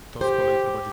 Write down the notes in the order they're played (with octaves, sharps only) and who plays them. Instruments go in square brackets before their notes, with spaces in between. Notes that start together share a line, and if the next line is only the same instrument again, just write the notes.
[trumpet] G4 [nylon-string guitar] C5